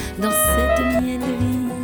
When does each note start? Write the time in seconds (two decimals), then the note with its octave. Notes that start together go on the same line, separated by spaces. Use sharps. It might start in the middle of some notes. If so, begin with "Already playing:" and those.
0.21 D#5
0.68 E5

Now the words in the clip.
dans cette mienne vie,